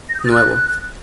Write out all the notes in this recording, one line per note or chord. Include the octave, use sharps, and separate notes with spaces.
A#6
G6
D#6
A6
F#6